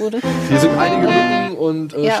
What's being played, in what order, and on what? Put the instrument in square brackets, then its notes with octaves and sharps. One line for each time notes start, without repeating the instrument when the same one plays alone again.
[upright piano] E2 E3 [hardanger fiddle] C4
[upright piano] G2 G3 [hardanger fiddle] D4
[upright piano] F2 F3
D2 D3
[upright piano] C2 C3 [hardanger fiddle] F4
[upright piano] C2 C3
[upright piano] B1 B2 [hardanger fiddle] F4